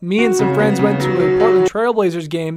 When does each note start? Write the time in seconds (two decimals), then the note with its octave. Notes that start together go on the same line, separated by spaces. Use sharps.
0.19 F#4
0.39 C#3
0.59 B3
0.79 C#3
1.00 F#3
1.20 F#3
1.40 F#3